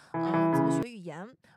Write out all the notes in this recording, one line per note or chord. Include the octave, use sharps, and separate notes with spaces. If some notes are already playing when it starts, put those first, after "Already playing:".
E3
E3
C#3